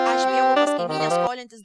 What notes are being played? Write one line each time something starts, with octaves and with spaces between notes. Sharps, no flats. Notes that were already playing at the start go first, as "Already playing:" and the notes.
Already playing: C4 F4
G4
D4
D4
F3
D#3 G4
D#3
F3